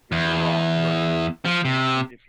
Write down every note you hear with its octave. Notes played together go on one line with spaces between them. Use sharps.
E2
F3
C3